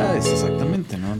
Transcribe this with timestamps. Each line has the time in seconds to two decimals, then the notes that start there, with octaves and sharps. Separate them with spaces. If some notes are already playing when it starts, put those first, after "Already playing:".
Already playing: E2 B2 A3 C#4
0.25 G#4 B4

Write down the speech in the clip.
Exactamente, ¿no?